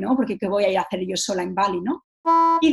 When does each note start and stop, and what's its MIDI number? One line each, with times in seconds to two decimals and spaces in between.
2.26 2.57 64